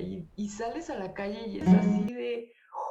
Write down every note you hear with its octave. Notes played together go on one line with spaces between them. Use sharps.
D#4
F#3
G#3